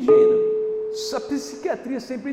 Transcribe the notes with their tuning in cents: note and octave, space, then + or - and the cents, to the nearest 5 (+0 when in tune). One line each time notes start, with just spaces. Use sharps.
A4 -30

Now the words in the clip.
gênero. A psiquiatria sempre